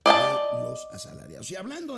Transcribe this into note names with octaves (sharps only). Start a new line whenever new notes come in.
D5 D#5 F5 A5